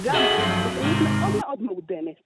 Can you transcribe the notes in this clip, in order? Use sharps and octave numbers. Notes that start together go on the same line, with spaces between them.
F#4 G#4 A4 D#5 E5 F#5
G2 F3 F#3 C4
G#2 C3 D#3 C4